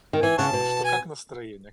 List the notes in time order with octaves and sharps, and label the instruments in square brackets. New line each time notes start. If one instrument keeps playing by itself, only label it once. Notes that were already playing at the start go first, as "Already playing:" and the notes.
[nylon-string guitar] D#3
[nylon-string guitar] E3 [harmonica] G#5
[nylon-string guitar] C#3 [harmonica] C#5 F#5 A5
[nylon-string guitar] B2
[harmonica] G#5